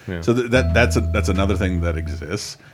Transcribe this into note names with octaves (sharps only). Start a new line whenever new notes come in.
E2 E5